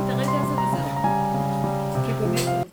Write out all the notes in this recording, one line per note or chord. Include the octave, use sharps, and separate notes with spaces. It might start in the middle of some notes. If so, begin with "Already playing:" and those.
Already playing: C3 G3 C6
C3
C6
G3 C6
A#5
C#3 A#5
A#5
G3 G#5
C#3
G3
C3
F3
F5